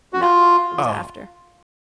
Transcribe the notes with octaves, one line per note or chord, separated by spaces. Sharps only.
F#4
F4